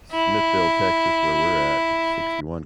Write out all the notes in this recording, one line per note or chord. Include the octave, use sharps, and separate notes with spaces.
E4